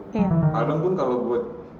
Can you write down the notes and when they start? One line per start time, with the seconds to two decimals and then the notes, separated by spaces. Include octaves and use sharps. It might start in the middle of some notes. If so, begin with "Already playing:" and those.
0.19 F#3
0.31 E3
0.43 D#3